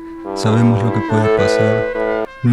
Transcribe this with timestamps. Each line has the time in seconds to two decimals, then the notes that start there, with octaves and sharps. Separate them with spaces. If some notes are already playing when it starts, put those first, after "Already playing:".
Already playing: E4
0.26 G2
0.89 E4
1.09 A2 D4
1.24 A4
1.38 B4
1.94 A2 B4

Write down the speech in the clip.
sabemos lo que puede pasar. No